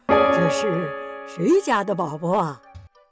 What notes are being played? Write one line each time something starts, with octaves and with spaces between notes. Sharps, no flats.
C#4 G#4 D5 G#5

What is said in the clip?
这是谁家的宝宝啊？